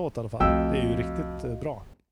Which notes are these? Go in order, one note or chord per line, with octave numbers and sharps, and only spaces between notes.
C2 F2 A3 F#4 D#5 F5 G5 E6